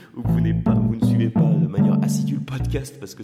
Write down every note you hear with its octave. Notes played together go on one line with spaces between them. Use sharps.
A1 E3
G#1 A#2 G3 A3
A#2 G3 B3
D3 E3 F3 A3
D3 G3 A3
A#1